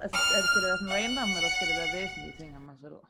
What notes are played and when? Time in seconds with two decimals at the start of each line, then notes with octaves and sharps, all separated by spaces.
0.14 F6
0.87 F#5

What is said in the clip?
Altså, skal det være sådan random, eller skal det være væsentlige ting om mig selv?